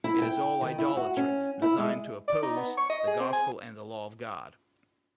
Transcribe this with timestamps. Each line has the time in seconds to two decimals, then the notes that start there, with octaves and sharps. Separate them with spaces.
0.04 E4
0.22 G5
0.61 D#3
0.78 E4
0.97 F#4
1.17 C#4
1.62 E4
1.78 G#3
2.28 D5
2.42 D#4
2.57 B3
2.77 C#6
2.89 D#5
3.07 G#4
3.20 C4
3.33 G#5